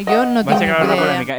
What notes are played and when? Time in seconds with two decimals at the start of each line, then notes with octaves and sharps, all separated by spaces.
0.07 D#5 F#5
0.52 G5
0.81 C#4 G#4
0.98 D4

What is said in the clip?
Jo no Vaig tinc ni idea. polèmica.